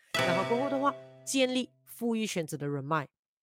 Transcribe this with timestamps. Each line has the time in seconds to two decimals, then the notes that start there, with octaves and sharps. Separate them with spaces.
0.14 C3 B4 E5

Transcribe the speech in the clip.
然后过后的话。建立富裕圈子的人脉，